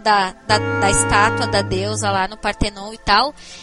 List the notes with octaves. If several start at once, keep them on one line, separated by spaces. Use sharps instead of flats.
G#2 C#4 A#4